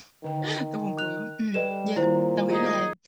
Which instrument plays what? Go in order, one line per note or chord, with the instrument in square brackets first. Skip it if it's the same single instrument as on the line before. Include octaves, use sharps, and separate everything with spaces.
[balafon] D3 G5 [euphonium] D#3
[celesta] F#6 F7
[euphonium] G3 [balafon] A4 B4 D#5 [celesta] E7
[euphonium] A#2 [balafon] D#3 G3 [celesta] E4 C5
[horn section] D#4 G#4 D#5